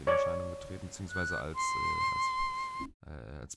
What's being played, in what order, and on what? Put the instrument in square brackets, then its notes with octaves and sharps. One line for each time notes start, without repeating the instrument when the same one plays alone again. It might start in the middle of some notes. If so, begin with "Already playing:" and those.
[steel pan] C#5 D5
[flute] F#6
C6